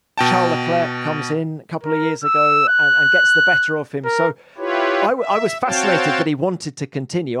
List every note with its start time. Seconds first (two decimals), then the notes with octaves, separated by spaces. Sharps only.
0.18 B2 G5 A5
1.84 A#4
2.24 E6
2.68 F#6
4.04 A#4
4.58 E4 F4 G4 B4 C#5
5.18 E5
5.65 C4 F#4 C#5 F5 G5 A5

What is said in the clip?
Charles Leclerc comes in a couple of years ago and, and gets the better of him. So I, w- I was fascinated that he wanted to continue.